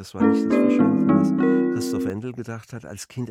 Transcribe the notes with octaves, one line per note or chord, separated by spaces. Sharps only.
A3 C#4 E4 A4
B3 D4 G4 B4 D5
E3 G#3 C4 E4
E3 G3 C4 D#4
C4 F4 A#4